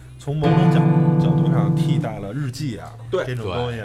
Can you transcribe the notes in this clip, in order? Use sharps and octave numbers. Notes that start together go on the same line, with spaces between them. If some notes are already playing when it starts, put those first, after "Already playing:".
B2 D3 E3 F3